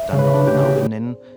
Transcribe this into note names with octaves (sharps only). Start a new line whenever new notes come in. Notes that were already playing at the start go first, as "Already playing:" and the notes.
Already playing: E5
C#3
B4
D4
G4
C#3
G4